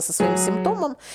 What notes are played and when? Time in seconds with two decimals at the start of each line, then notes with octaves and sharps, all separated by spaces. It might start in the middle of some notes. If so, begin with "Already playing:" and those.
0.20 F#3 G#4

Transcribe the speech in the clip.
со своим симптомом